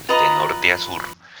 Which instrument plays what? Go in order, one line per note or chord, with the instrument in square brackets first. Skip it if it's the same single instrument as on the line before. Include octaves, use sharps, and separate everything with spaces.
[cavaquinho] F4 B4 D#5 A#5